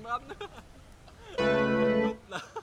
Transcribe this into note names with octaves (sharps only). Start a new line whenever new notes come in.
C#2 A3 B4